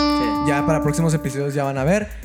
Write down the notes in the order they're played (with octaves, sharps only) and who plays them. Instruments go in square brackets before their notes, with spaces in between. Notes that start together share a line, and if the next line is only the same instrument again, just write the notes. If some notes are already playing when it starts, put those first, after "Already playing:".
Already playing: [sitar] D4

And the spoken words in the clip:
Sí. Ya para próximos episodios ya van a ver.